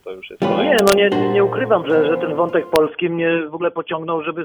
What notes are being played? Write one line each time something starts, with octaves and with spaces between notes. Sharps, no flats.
G3 A3 C4 C#4 F4 B4
A#2 A#3 D4 F#4 C5
B2 E3 F3
F4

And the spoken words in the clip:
to już jest kolejne? Nie, no nie, nie ukrywam, że, że ten wątek polski mnie w ogóle pociągnął, żeby